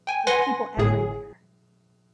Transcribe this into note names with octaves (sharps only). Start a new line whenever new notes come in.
G5 G#5
B4 F#5 G#5 C6 A#6
G1 A2 G#4